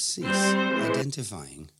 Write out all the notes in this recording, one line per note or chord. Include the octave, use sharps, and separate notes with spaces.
G3 C4 C5
E3 G#3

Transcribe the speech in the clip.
cease identifying